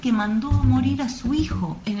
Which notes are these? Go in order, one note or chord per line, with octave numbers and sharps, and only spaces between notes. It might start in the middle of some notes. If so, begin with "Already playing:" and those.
G2
G#2
G2
F2
F2
F#2